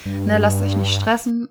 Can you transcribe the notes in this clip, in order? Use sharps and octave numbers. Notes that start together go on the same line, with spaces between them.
G2